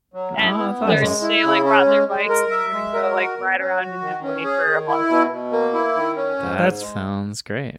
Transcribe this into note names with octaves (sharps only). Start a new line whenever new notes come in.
F#3
E4
B3
F#2
G#3
E4
C#3
C#4
G#3
G#3
A#4
E5
G#3
A#4
F#4
B2
C#4
F#4
D#3
C#4
G#4
D#3
E4
B2
B2
A#3
E4
D#3
C#4
G#2
G#2
G#3